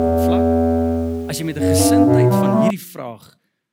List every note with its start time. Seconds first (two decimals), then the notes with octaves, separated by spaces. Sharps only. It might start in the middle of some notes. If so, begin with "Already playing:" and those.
Already playing: E2
1.55 F#2
1.80 G2
2.05 B2
2.30 G3
2.54 A3